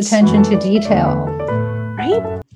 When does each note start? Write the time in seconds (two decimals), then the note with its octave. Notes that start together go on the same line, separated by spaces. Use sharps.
0.21 F#2 E3 A3 F#4
0.37 A4
0.53 D5
0.75 E5
0.85 E2 D3 A3 D5
1.06 B4
1.27 A4
1.40 D5
1.48 A2 A3 B4
1.99 F#5
2.11 F#2 E5
2.24 A4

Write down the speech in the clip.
attention to detail. Right.